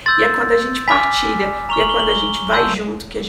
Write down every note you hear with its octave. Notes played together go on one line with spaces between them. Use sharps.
C6 E6 G6 A6
G#5 B5 D6 F6 B6
A#5 C#6 F6 F7
F#7
G7
F#7
G7
A5 C6 E6 G6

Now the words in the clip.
E é quando a gente partilha e é quando a gente vai junto que a